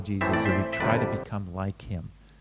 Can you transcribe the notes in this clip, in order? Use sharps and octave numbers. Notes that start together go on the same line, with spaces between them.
A2 E3 A3 C4 E5
D5
C5 E5
E5
G1 F2 C3 G3 B4 D5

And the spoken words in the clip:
Jesus, as we try to become like Him.